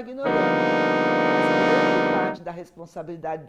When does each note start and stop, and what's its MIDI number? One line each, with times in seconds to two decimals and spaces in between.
0.26 2.30 50
0.26 2.30 53
0.26 2.30 55
0.26 2.30 58
0.26 2.30 59
0.26 2.30 63